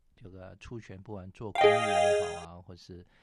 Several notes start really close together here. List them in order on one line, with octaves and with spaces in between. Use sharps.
F5 G5 D#5 G#4